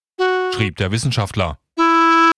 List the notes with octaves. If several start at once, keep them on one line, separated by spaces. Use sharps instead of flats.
F#4
E4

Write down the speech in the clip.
Schrieb der Wissenschaftler.